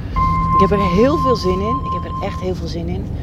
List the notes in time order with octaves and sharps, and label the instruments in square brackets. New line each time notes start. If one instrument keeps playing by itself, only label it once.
[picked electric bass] F1 E3 [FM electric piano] C6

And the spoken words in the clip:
Ik heb er heel veel zin in. Ik heb er echt heel veel zin in.